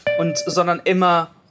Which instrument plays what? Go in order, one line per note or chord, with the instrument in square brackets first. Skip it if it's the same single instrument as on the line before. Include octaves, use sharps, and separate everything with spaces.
[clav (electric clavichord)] D5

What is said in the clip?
und sondern immer